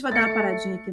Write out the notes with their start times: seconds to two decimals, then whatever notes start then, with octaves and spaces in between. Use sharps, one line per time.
0.11 A3 A6 C#7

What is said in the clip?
vai dar uma paradinha aqui